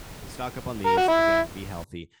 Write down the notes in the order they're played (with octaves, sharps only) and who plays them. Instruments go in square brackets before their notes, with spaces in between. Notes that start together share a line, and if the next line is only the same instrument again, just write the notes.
[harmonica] A#4
F#4
E4